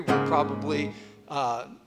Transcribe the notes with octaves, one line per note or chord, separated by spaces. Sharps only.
C#2 G#2 C#3 A#3 F#5